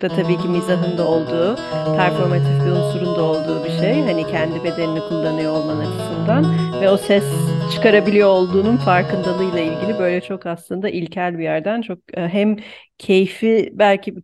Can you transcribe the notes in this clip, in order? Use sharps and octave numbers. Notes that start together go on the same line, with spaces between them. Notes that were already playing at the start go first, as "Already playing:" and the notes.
E3
A3
F#3
A3
E3
A3
D#4
B1
B2
B2
E4
D#3
D#3
A3
C#3
C#3
C#3
C#3
G#3
G#3
G#3
D#3
D#4
B3
E3
D#4
G#3
D#4
C#2
B2
B2
E4
G#3
G#3
G#3
B3
D#4
C#4
A1
F#3
A3
A1
A1
F#4
F#4
B2
G#4
G#4
C#3
E3
E3
G#3
G#3
D#3
D#4
C#4
C#4
F#2
C#3
C#4
D#2
B2
E4
A3
B2
B1
B2